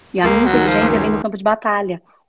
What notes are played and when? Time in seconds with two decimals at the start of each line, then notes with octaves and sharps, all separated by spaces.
0.24 C#2 A#3
0.45 F#3
0.53 D#3
0.68 F3
0.81 C#2
0.89 F#2